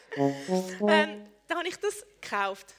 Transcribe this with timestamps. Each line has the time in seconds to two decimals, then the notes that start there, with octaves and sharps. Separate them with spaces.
0.18 C#3
0.49 F#3
0.81 G#3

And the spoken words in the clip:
ähm, da habe ich das gekauft.